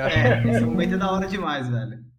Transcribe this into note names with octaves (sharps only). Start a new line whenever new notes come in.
A#2
A#3
F#3
F#3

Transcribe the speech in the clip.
é, esse momento é da hora demais, velho.